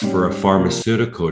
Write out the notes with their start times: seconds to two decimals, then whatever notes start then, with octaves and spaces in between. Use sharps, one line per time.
0.02 G#2 G3 C#4
0.56 C3 F3 A#3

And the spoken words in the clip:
for a pharmaceutical